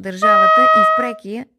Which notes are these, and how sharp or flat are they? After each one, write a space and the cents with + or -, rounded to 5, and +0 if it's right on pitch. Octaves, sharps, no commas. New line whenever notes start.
D#5 +30